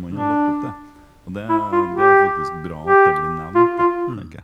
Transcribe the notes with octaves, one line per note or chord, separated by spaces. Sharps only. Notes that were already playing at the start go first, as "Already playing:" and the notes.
D4
E4
F4
G4
G4
F4
F4